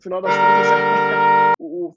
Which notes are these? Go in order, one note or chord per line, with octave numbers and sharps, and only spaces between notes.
D3 G3 A#3 A#4